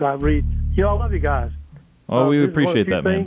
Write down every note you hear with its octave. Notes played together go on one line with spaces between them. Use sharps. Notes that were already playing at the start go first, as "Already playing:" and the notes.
D1 D2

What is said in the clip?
I read. You know, I love you guys. Oh, Uh, we this is one of the appreciate that, man.